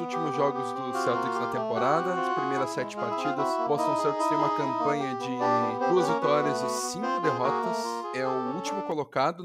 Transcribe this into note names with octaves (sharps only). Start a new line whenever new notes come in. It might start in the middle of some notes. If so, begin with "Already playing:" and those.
Already playing: B3
G4
B3
G4
C4
F4 F#4 F5
A#3
G4
A3
F#4 G4 F#5
C4
F4
G#4
E4
G#3
F4 G#4 F5
E4 E5
C4
F4 F5
E4 F#4 E5
A#3
D#4 E4 D#5
G#4
E4
G#4
E4
A#3
G4
B3
D4 G4 D5
B3
C4 G4 C5
B3 B4
C#4
A#3 A#4
B3 F#4 B4
A3
F#4
B3
C4 F4 C5
C4 G#4 C5
A#3 F#4 A#4
A3
F4
G#4
G4 A4
C#4
D4